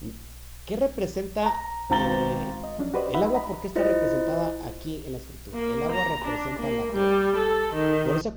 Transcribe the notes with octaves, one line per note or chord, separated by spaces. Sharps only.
A#5
G#1 C4 F5 A#5 A6 G7
D#5
F3 F#3 C#4 D4
F#4 G4 B4 C5 D5 D#5
D#4 E5 F#5 B5
D#5 A#5 B5
E4 F4 C5 D#5
A#3
A#5
D4
A#3
G3
A4
D#3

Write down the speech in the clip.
¿Qué representa eh, el agua? ¿Por qué está representada aquí en la escritura? El agua representa la Torah. Por eso